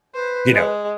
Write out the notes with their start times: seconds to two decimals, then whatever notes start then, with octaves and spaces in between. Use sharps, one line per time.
0.14 B4 C5
0.54 G#3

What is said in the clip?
you know